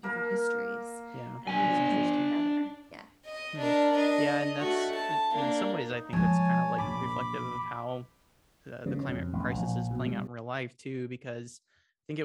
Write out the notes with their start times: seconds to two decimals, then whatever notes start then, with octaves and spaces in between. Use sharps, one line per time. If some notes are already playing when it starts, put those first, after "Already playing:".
0.03 A#3 A#4
1.47 D4 G#5
3.25 D#5
3.57 D4 A#4
3.93 D4 D#5
4.58 A3 F#4
4.95 A5
5.31 A#3 D4
5.88 D#4
6.13 F3 G#3 C#5 G#5 A5
6.78 A#1 E2 B5 D6
8.86 C#3
9.08 F2
9.33 A1
9.50 A#1
9.90 B2
10.06 G3